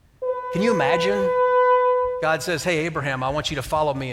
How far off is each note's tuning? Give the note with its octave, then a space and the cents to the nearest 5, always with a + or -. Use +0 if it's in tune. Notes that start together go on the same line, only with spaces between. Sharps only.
B4 +20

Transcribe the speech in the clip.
Can you imagine? God says, Hey, Abraham, I want you to follow me.